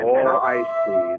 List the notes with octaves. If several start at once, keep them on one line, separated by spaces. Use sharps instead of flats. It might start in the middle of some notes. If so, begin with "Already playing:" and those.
D6
C6
E5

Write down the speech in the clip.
and Oh, I- see.